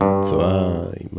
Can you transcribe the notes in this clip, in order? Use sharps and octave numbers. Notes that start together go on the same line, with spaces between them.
G2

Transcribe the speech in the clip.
הצואה עם